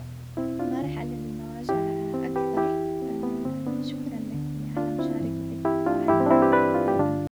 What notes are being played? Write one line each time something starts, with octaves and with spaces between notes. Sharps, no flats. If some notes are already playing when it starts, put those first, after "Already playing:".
Already playing: E2 B2
C4 E4
D4 F4
D2 D3
G2 E3 E4 G4
C4
G4 B4
F2 E3 E4 G4
C4
B3
G2 D3 C4
B3 D4
D2 D3
D4 F4
C4 E4
G2 E3
E4 G4
D4 F4
G2 E3 E4 G4
C4
D4
C4 E4
G4 B4
B4 D5
F4
G4
G2 D3 D4 F4